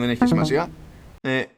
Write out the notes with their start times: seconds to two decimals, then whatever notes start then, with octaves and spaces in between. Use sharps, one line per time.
0.22 B3
0.32 E3
0.42 D#3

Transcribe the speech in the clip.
δεν έχει σημασία, ε,